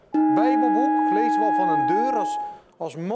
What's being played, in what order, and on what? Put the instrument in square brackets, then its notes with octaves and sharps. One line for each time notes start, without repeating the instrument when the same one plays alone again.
[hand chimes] D#4 [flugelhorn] G#5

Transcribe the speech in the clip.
Bijbelboek lezen we al van een deur als, als,